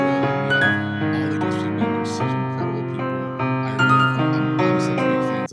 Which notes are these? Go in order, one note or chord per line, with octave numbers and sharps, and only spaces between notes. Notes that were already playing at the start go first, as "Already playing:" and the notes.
Already playing: C#3 F#3 C#4
C#3
F#6
G#2 G#6
D#3
F#3
A#3
C3
F3
C4
C3
C3 F6
D#6
F6
D#3
F#3
C4